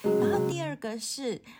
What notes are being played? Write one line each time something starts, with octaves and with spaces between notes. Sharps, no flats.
C#3 F#3 G#3
C#3 F#3